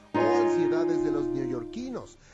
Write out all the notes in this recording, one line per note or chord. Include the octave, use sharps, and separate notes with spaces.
D#4 F4 C#5 D#5 G#5